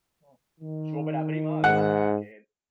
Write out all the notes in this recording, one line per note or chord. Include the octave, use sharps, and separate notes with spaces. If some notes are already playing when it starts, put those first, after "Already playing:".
D#3
G#2 F#5